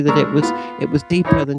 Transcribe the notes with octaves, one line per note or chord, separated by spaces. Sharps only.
G#3 D4 A#4 A#5 C#6 E6
B3 F4
E3 D#4 E4 C#5 D#5